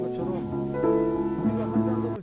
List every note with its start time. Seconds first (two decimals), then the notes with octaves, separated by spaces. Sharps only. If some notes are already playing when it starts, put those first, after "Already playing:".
Already playing: B2 A3 F#4
0.21 C#2
0.52 C#2
0.74 B4
0.83 C#2 E4 A4
1.14 C#2
1.44 A2
1.75 A2